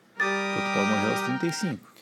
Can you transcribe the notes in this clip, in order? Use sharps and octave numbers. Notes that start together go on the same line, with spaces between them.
G3 G4 A#4 G5 D6 D#6 A6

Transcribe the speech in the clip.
Então tu pode morrer aos 35.